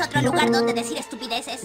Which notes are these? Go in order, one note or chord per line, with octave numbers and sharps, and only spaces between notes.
C3
B3
F4
A#3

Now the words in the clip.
otro lugar donde decir estupideces?